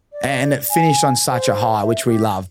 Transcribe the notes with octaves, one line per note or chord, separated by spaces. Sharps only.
D5
G#5
C5
E5
G4